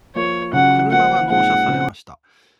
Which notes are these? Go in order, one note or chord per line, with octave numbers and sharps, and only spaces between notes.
F3 A#3 F4 C#5
C#3 F#3 C#4 F4 F#5
F3 A#3 F4 C5 F#5
A#2 G#3 C4 D#4 G#4 F#5
C#3 F3 C4